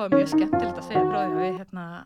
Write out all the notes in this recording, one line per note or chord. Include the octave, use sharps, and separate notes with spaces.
D#3 C#4
D#4
F2 F4
D#3 F#4